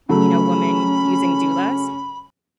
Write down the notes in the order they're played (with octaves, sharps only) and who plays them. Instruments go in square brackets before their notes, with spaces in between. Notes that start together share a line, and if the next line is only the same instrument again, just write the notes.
[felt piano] C#3 F#3 A3 [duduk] C#4 [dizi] B5